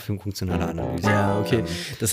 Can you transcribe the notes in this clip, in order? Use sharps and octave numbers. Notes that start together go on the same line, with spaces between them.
E2 G3 B3
A#1 A2 C3
B3 C#4 D4 G4 G#4
F3 B4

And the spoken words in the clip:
für eine funktionale Analyse. Mhm. Ja, okay. Ähm, das